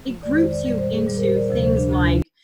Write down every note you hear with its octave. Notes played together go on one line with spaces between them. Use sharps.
F2 D#3 G#3 D5
C5
D5
A#2 G3 D5
C5
G#4
A#2 G3
A#4
C5
D5
D2 C3 F3 C5
C5
D4
D2 C3 F3 D4
F4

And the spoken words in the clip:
It mm. groups you into things like